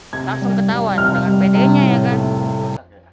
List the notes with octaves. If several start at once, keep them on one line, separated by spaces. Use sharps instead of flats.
C3 G#6
G3
G3
C3 F6
G3
C3
A2
A3
A3